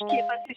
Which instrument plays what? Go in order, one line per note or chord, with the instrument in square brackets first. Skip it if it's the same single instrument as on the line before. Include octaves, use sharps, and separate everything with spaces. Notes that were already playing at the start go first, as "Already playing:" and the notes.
Already playing: [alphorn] G#3
[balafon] F5